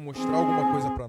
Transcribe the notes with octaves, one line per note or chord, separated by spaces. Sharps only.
C4 G#4